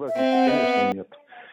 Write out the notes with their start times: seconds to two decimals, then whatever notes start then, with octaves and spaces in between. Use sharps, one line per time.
0.08 E5
0.16 C4
0.32 F#5
0.47 B3 D#5
0.55 E5